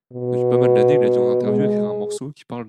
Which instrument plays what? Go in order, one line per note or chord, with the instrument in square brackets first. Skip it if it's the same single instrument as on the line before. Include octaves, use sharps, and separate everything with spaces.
[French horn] B2
G#3